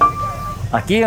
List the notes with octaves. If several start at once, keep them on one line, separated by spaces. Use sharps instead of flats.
D6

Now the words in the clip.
Aqui